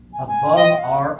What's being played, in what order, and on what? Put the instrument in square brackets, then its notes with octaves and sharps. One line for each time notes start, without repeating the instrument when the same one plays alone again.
[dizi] G#5
G#5
[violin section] D#5 [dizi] G5
[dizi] G5
F5
F#5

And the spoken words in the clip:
above our